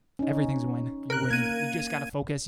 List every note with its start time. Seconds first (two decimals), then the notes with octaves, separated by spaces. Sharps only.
0.19 C#4 D#4
1.10 A#4 F#6
1.31 A#3 G#6 D#7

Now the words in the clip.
everything's a win. You're winning. You just gotta focus.